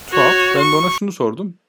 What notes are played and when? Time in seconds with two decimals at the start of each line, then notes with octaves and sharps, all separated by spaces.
0.11 F#4 C#5
0.59 C#6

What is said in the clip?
Tuhaf. Ben de ona şunu sordum.